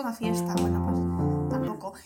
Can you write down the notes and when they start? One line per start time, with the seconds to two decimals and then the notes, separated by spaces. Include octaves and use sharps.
0.23 F3
0.55 F2
0.87 F2
1.19 D3
1.51 C4